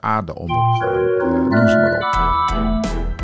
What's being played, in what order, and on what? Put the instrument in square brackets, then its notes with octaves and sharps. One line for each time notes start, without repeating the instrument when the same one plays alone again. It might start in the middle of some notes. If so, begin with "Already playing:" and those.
[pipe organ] A#2 G5 C6
F#4 A#4 B4 C#5
C4 D#4 F4
A3 F4 D5 E5 F6 F#6
F#5 B5 D6 E6
A3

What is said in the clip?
aarde om moeten gaan. Noem ze maar op.